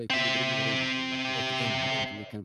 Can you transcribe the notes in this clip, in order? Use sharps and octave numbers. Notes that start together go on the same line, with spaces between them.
C4 E5